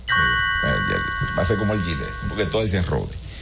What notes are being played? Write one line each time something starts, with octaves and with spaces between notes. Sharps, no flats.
C#6 F#6 G6 A#6 B6 F#7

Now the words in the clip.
Eh, bueno, ya, va a ser como el Gillette, porque todos dicen Rode.